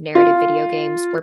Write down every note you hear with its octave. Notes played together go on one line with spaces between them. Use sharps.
F4